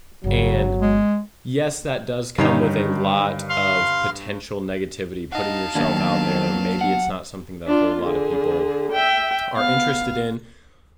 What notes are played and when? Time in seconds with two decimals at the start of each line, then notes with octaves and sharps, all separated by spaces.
0.24 G1 C#3 F#3 B3
0.81 G#3
2.38 G2 D3 D#3 G3 C#4 D#4 C7
3.49 F5 C6
5.32 D#4 D#5 F5 F#5 A5
5.75 D#2 F#3 A#3 B3 D4
6.81 F#5
7.67 D4 F4
8.02 D3 G#4
8.92 E5 G5
9.54 B3 F5